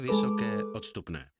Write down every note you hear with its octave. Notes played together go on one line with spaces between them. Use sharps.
G#3 G#4 A4 B4 D6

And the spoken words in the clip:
vysoké odstupné.